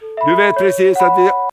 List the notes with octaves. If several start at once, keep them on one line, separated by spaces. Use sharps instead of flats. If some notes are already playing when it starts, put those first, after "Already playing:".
Already playing: A4
E5 B5
C#5
F#5 B5